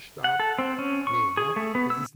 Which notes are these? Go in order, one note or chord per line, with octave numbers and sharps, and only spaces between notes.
F#5
A4
C4
C#4
C#6
G#4
A3
B3
E6